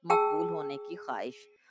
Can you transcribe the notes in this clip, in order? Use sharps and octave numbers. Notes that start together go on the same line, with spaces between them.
G#4 G5 A5 E6